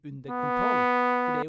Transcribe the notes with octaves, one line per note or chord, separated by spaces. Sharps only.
B3